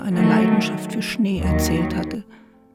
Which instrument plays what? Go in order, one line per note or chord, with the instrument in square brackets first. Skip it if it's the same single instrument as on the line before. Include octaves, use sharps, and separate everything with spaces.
[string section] D#3 F#3 A3
D#2 D#3 F#3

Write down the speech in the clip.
einer Leidenschaft für Schnee erzählt hatte.